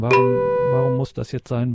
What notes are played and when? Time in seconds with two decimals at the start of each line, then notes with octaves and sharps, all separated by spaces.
0.11 G4 B4 B5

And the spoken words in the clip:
Warum, warum muss das jetzt sein?